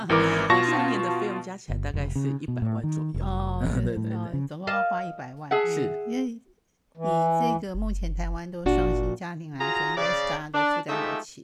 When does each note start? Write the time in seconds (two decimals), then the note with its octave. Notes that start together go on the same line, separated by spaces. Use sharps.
0.09 G#1 E3 A#4 D6
0.50 B2 F4 A5 C#6 A#6
1.70 G1
1.94 F1
2.15 C#3
2.48 B2
2.62 A2
2.84 D#3
3.14 F1
3.68 A#1
3.97 A2
4.33 C#3
4.67 D#5 F5 A5
5.51 G#4 E5 F#5
6.97 E3
7.75 F#1
8.66 G1 A#2 D4 F#4
9.59 F#3 F4 G#4 A#5
9.97 C#3 D5
10.53 D4
10.88 F3 G#3 A3 D#4 G4 E5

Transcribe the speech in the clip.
呃，三年的费用加起来大概是一百万左右。哦，对对对，总共要花一百万。是，因为以这个目前台湾都双薪家庭来说，应该是大家都负担得起。